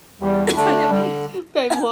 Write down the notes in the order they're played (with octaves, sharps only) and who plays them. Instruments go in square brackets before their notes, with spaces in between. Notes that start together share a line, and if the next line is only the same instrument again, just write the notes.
[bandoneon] E2 [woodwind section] G3
[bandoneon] D3 A3 D4
[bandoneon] D3 [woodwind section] G3